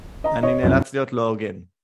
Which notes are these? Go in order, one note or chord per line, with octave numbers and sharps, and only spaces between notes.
D#5 A#5
C#5 D#5
C2 F#2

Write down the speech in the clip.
אני נאלץ להיות לא הוגן.